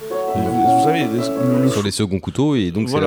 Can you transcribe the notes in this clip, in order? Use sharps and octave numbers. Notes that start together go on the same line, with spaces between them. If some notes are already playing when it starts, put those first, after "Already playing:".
Already playing: A3
F#3 C#5
E5
E4
F#5
C#4
E5
E4
D5
C#4 E5
C#5
C#4
B4